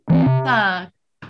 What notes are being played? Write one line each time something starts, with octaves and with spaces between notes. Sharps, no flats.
E3 A3 C4
C3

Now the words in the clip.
Tak.